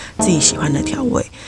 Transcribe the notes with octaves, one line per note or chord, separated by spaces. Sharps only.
D#2 G#2 A3 D#4